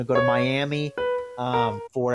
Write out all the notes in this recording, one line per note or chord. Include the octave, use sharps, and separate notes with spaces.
C#5
B4
A#4